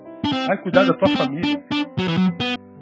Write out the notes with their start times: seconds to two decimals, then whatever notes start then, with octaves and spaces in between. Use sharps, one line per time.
0.25 D4
0.33 C4
0.74 C4
1.06 D4
1.15 C4
1.43 D4
1.71 D4
1.98 F#3
2.08 E3
2.17 F#3
2.40 B3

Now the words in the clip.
Vai cuidar da tua família.